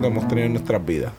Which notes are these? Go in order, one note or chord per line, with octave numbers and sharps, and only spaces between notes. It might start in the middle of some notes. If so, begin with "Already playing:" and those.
G#2
A2
B2
E3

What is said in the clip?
que hemos tenido en nuestras vidas.